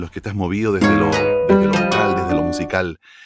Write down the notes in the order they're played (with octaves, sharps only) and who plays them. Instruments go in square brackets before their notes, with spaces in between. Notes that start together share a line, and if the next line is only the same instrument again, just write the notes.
[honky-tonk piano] G#2 [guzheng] C#5 F5
[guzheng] B4 D#5 A#5
[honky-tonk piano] G3
[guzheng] F3 D#5
F#4 D#5
[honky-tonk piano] D4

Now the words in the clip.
los que te has movido desde lo, desde lo vocal, desde lo musical.